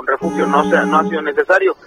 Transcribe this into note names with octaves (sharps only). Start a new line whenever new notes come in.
F#3 G3 D4 G#4